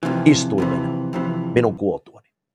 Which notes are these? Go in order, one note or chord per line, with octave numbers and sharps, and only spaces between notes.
F2 C3 E3
F2 C3 E3
F2 C3 E3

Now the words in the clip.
istuimen minun kuoltuani.